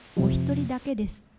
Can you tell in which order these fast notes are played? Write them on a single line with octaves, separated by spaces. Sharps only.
F3 C3 F2